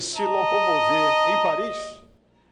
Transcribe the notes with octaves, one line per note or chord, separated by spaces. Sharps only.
D#5 A5 A#5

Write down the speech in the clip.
se locomover em Paris,